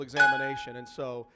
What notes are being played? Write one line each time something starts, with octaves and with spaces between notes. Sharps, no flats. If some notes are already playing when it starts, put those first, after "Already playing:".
G#5 F#6